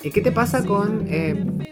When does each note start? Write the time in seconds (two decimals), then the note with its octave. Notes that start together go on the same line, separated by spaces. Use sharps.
0.16 F#2 D#3 F3
0.58 D3 E3 F#3
0.99 F#2 F3 G3
1.28 F#3 G#3
1.42 D3 B3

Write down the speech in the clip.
¿Y qué te pasa con eh,